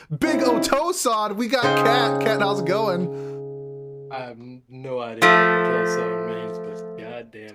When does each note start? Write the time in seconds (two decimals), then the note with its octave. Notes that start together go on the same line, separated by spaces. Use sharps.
0.22 C3 C4 C#4 D#4 E4
1.62 C#3 D#4 C5 G5
5.22 F3 A3